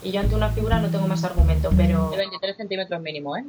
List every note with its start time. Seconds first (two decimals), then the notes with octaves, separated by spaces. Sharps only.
0.23 A1
0.72 E3
1.38 D2 D#3
1.71 D#2 F#3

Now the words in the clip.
Y yo ante una figura no tengo más argumento, pero De 23 centímetros mínimo, ¿eh?